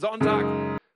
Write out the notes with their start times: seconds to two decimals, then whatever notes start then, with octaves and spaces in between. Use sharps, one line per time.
0.20 F#2 C#3 G#3 D#4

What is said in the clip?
Sonntag.